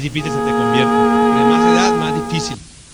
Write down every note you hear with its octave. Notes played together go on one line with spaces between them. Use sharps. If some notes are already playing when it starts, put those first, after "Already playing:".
A#3 G#4